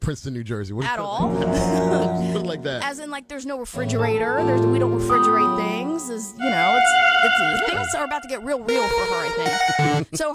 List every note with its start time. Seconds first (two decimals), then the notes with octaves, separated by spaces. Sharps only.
1.20 F#2 A#2 F3 A#3
3.74 A2 C#3 E3
3.99 A#1 A4 A5
4.37 E2 A2 G#3 F4 G4
5.10 B3 G5 B5 D#6
5.40 C#3 F#3
6.42 F5 F#5
8.69 A#4
9.46 F#5 A#6 C#7
9.79 D3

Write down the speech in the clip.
Princeton, New Jersey. We'll At all? Like that. put it like that. as in like there's no refrigerator. There's we don't refrigerate things. Is you know it's it's things are about to get real real for her. I think. so